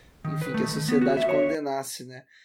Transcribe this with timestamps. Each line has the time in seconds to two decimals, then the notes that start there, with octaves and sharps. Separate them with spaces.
0.25 D#3
0.42 B4
0.54 A3
0.68 D#3
0.88 B3
1.01 F#4
1.17 E5
1.29 C#5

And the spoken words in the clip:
enfim, que a sociedade condenasse, né?